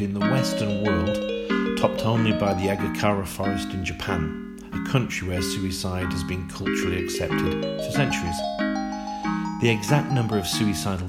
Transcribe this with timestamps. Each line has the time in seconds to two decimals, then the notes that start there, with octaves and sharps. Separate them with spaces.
0.21 F3 G#3 C4 D#4 D#5
0.37 C#5
0.53 C#5
0.70 C5
0.85 G#3 D#4 C#5
1.07 C5
1.22 C5
1.29 A#4
1.50 G3 A#3 C#4 G4
1.66 A#4
1.82 C5
1.98 C#5
2.15 F3 A#3 D#4
2.31 D#5
2.47 G5
2.63 G#5
2.79 F3 A#3 D#4
3.43 G#3 C4 D#4 F5
4.08 G3 A#3 C#4 G4
4.72 F3 G#3 C#4
5.36 G3 C#4 G4
6.01 D#3 G3 C4
6.66 G#3 C4 D#4 G4
6.83 G4
6.98 F4
7.15 G4
7.30 D#3 G#3 C4 D#4 G4
7.46 A#4
7.63 C#5
7.79 D#5
7.94 G#3 C#4 F5
8.10 G#5
8.27 G#5
8.39 D#5
8.44 F5
8.59 G#3 C4 D#4 D#5
8.75 G5
8.92 G#5
9.07 G#5
9.23 F3 G#3 D#4 G#5
9.45 A#5
9.67 G#5
9.88 F3 A#3 D#4 G#5
10.10 G5
10.32 F5
10.52 D#3 A#3 D#4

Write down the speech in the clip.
in the Western world, topped only by the Aokigahara forest in Japan, a country where suicide has been culturally accepted for centuries. The exact number of suicidal